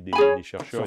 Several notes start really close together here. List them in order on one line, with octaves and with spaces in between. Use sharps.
B5 G#5 G#4 C#5